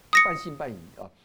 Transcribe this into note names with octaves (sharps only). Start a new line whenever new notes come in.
D#6 A#6 C#7